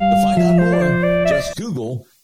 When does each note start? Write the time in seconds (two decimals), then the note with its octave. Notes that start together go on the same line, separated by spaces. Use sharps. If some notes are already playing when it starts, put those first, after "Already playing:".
Already playing: G3 F5
0.37 F3 E5
0.58 C5
0.73 D5
0.81 C5
1.03 D5
1.25 E5
1.32 D5